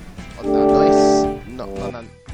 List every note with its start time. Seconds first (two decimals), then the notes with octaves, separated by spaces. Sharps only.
0.44 D3 A3 D4 G4
1.60 G2